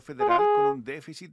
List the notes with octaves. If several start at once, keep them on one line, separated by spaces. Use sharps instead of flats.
G#4
F4
G#4